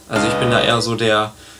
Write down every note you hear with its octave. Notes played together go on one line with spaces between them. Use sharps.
C#2 D4 B4 D#5 F5